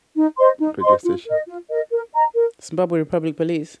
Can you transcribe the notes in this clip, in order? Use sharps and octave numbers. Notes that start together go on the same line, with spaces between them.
D#4
C5 D#5 C6
D#4
C5 D#5 C6
F4
A#4 D#5
F4
A#4 D#5
A#4
D#5 A#5
A#4